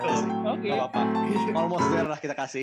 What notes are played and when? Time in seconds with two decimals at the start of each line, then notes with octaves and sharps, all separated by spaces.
0.01 A#5
0.08 A2 F#3 A3 C4 A5
0.29 G5
0.72 G5
0.94 A2 F#3 A3 C4 G#5
1.15 A5
1.36 A#5
1.57 A#5
1.78 F#2 C#3 F#3 A3 C#4 B5